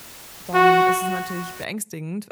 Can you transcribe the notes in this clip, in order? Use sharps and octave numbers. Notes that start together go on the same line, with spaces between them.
F#4